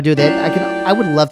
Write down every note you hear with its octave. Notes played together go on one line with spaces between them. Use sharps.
F#3 A3 C#4 E4 F4 C#5 D5 G5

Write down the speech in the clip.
dude, that I can. I would love